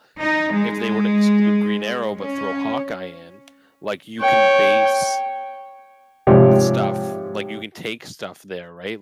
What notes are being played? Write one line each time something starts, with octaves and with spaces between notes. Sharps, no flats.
D#4
G#3
C#4
C#5 G5
G#2 C3 F3 G4 C#5 D5